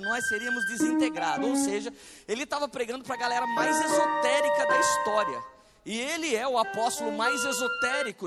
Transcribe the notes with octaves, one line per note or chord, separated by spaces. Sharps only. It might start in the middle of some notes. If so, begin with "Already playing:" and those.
G6
D#4
G5
C#4
A#5
D#4 A#4
D5 B5
C5
G4
D4
B4 F6
C5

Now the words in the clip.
nós, seríamos desintegrados. Ou seja, ele estava pregando para a galera mais esotérica da história. E ele é o apóstolo mais esotérico